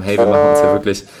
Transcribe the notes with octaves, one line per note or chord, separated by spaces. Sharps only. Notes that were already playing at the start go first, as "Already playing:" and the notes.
A#2
G#2
D3